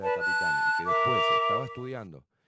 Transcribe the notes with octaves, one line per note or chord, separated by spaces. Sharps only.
B4 D5 A5
A5 F#6
A#4 E5 D6